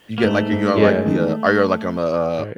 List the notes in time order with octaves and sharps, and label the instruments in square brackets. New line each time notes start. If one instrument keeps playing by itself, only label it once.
[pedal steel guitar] A#3
[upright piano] G#2 [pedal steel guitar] A3
[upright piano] G#2
G#3
D#3